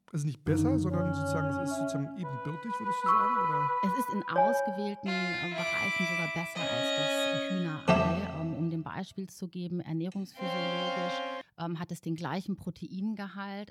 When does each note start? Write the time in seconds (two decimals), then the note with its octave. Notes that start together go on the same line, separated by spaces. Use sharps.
0.46 F#2 D3 D#3 D#4
0.89 C#4 C#5
1.70 E5
2.24 B4
3.06 C#6 E6
4.36 C#5 G#5
5.06 F4
5.54 E4 D6
6.55 C#4 D#5
7.88 F2 A3 G4 E5
10.39 C4 C#4 F5 G5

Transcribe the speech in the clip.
Es ist nicht besser, sondern sozusagen, es ist sozusagen ebenbürtig, würdest du sagen? Oder? Es ist in ausgewählten äh, Bereichen sogar besser als das Hühnerei. Ähm, um dem Beispiel zu geben, ernährungsphysiologisch ähm, hat es den gleichen Proteingehalt.